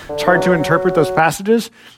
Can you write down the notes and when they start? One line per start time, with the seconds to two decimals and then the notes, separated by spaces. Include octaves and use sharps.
0.09 D3
0.26 E3
0.34 F#3
0.59 F#3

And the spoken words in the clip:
It's hard to interpret those passages.